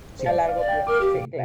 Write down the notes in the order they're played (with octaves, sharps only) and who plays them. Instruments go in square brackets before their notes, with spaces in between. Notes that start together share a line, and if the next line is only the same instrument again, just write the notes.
[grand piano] C5
D5
F5
[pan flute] D5
[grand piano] G5
[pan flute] A#4 [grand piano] D6
[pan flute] G4